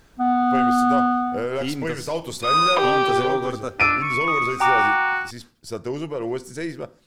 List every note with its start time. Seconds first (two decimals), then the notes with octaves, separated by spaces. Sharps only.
0.19 B3
2.45 D#6
2.80 G4
3.80 D4 E6 D7 D#7
4.03 C#6
4.28 D#6
4.60 F#4 G5 A#5 D6